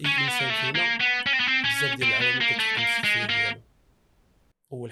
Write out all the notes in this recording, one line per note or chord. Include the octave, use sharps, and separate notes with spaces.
C#4
C4
B3
A#3
A3
A#3
B3
C#4
C4
B3
C4
C#4
C4
B3
A#3
A3
A#3
G#3
A#3